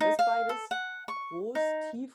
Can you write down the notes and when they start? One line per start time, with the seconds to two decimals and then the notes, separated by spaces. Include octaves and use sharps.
0.01 D#4
0.19 F5
0.49 A4
0.71 F#5
1.08 C#6
1.55 D#4